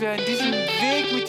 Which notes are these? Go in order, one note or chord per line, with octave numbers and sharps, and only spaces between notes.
B4
C4
D5
A4
G#5
G4
G4